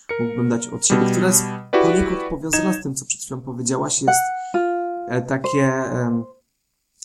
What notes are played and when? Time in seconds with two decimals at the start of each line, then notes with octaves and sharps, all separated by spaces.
0.09 A#4 C#7
0.90 B2 G3
1.73 E4 F#4 G4 B4 D5
2.53 D#4 G#6 E7
4.08 F#5
4.54 F4
5.44 C5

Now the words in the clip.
mógłbym dać od siebie, która jest poniekąd powiązana z tym, co przed chwilą powiedziałaś, jest takie... em,